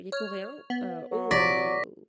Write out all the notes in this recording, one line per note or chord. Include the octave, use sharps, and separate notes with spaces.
C#5 F6
B3
F#3
A#1 C3 D5 C#6 A#6 B6